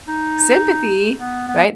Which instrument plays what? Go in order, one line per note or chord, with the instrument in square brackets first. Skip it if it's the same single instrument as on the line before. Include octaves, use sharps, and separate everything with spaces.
[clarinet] D#4
B3
B3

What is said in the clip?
Sympathy, right?